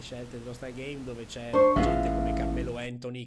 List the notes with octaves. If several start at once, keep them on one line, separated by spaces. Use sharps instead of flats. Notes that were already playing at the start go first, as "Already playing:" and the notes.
D4 C5 C#6
A1 G#3 B3 F4 E5 F5